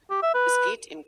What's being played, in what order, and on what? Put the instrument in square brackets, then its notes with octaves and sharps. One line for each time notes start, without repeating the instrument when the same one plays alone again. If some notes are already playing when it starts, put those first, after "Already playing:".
[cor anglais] G4
E5
B4